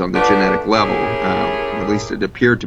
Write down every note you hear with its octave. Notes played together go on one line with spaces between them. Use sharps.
F3 A3 B3 D4
A3 C#4 E4 G4 G#4 A#4